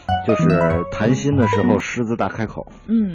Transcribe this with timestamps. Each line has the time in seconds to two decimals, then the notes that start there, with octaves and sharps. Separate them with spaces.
0.08 F#2 F#5 F#6
0.29 D#5 D#6
0.39 E3 B3
0.50 E5 E6
0.61 B5
0.70 F#2 C#5 C#6
1.01 C#3 G#3
1.32 G#2
1.42 B5
1.53 A#4 A#5
1.63 F#3 B3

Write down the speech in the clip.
就是谈薪的时候狮子大开口，嗯。